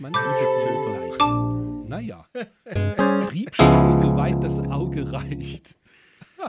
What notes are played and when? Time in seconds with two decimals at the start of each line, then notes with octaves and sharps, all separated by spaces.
0.14 C3 A4 B5 D6 G6
1.20 A#1 D4 A5 D6
2.75 G2 G#3
2.99 G3 C#4 G#4 C5 D5
3.59 C#2 F3 G#3 B3 E4